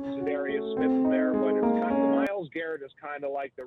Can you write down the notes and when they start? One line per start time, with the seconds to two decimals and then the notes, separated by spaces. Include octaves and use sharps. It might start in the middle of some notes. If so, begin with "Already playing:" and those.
Already playing: C#4
0.20 F#4
0.49 A3
0.77 C4
1.05 D#4
1.33 G#3
1.63 A#3
1.90 C#4